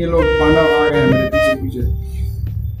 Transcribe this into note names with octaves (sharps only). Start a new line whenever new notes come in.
C5
A#4
A#4
D#5
D#5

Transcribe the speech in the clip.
ये लोग पांडव आ गए हैं मेरे पीछे पीछे।